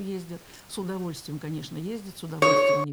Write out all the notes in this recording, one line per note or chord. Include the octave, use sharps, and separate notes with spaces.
C#5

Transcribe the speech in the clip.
ездят. С удовольствием, конечно, ездят, с удовольствием они